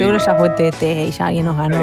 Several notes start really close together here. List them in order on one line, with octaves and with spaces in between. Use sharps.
E4 D#5 E5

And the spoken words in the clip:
seguro ya fue TT y ya alguien nos ganó.